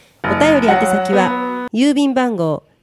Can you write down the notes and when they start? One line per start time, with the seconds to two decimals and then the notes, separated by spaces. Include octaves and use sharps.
0.24 F#1
0.68 F#3 F#5
1.13 B3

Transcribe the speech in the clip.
お便り宛先は郵便番号